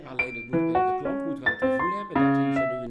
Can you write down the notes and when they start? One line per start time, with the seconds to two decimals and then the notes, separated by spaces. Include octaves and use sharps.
0.19 D7
0.53 E3
0.75 F#4
1.05 C#4
1.46 A6
1.62 C4
1.79 C6
2.15 C#3
2.56 E5